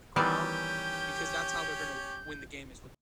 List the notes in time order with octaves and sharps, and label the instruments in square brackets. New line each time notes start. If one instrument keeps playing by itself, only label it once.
[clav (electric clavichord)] D#3 E3 [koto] G3 B3 D5 [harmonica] C#4 G4 [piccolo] G6